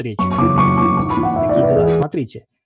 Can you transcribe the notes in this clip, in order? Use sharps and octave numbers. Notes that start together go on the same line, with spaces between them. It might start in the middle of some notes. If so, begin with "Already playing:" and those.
F#2 C#6
C#6
C#3 E3 D6
F#2 C#6
C#3 E3 D6
G#2 C#6
B5
E3
F#5
G#2 E5
D5
E3
B4
E2 G#4